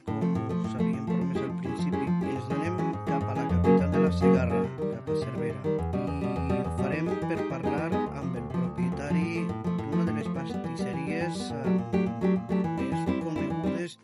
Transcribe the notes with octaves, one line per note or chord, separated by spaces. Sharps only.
A2
F3 A3
A2
F3 A3
A2
F3 A3
A2
F3 A3
F3
G#3 C#4 E4 G4
F3
G#3 C#4 E4 G4
F3
G#3 C#4 E4 G4
F3
G#3 C#4 E4 G4
G#2
E3 G#3 C#4
G#2
E3 G#3 C#4
G#2
E3 G#3 C#4
G#2
E3 G#3 C#4
F2
C#3 F#3 A#3 C#4
F2
C#3 F#3 A#3 C#4
F2
C#3 F#3 A#3 C#4
F2
C#3 F#3 A#3 C#4
C3
D#3 G3
C3
D#3 G3
C3
D#3 G3
C3
D#3 G3
E2
B2 G3
E2
B2 G3
E2
B2 G3
E2
B2 G3
E3
G#3 B3 D#4 G4
E3
G#3 B3 D#4 G4
E3
G#3 B3 D#4 G4
E3
G#3 B3 D#4 G4
D2
C3 F3
D2
C3 F3
D2
C3 F3
D2
C3 F3
A2
F3 A3
A2
F3 A3
A2
F3 A3
A2
F3 A3
E3
G3 B3
E3
G3 B3
E3
G3 B3
E3
G3 B3
A#2
F#3 A3 D4 G4
A#2
F#3 A3 D4 G4
A#2
F#3 A3 D4 G4
A#2
F#3 A3 D4 G4
E3
G3 C4 E4
E3
G3 C4 E4
E3
G3 C4 E4
E3
G3 C4 E4